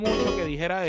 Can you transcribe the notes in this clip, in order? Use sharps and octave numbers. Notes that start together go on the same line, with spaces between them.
E2 D#3 F#3 D#4
C#4
B3
C#4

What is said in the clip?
mucho que dijera